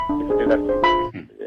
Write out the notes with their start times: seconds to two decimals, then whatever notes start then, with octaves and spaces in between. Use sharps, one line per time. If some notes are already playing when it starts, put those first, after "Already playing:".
Already playing: B5
0.09 D4
0.29 G#4 C5
0.46 D4
0.65 G#4 C5
0.83 F4 B5